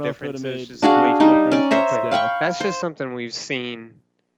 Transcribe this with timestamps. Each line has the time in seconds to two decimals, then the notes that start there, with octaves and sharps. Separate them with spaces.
0.82 D4 F#4 G#4 F5
1.20 G3 D#4
1.52 C#4 D5
1.71 C5 C#5 E5 A#5
2.11 F5 G5 B5 C#6
2.60 C5